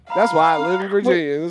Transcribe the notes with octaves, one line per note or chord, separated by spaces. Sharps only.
F5 A#5 B5